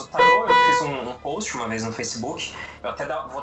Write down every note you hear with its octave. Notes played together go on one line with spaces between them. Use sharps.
B4
B4